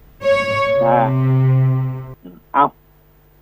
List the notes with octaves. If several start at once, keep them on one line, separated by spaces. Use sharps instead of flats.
C#5
C3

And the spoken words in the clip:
นะเอา